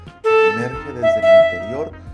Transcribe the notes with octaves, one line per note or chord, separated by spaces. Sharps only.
A4
E5
E5